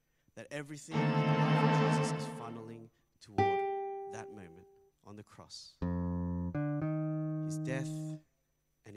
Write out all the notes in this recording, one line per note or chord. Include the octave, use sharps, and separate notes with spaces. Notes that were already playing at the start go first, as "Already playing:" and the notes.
D3 D#3 A3 A#3 C4 A4
G4
F2
D3
D#3